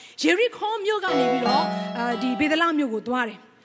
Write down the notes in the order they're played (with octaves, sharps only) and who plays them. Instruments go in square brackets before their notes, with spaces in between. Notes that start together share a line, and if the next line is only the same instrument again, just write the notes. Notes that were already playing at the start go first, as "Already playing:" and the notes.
[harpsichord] E3 E5 [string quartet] E4 F#4 F5 [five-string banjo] B4
[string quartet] F#3 E5 [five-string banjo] G#3 [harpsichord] F5 C6
[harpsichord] E4 [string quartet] G4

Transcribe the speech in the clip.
ယေရိခေါမြို့ကနေပြီးတော့အာဒီဘေဒလမြို့ကိုသွားတယ်